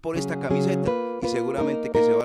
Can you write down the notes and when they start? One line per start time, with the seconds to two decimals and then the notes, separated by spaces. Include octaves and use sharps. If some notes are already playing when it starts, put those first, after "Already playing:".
0.14 C#3 F#3 C#4 G#4
0.50 C#3 F#3 C#4 G#4
0.86 A#3 F4 B4
1.22 A#3 F4 B4
1.58 A#3 D#4 A#4
1.95 A#3 D#4 A#4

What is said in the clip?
por esta camiseta y seguramente que se va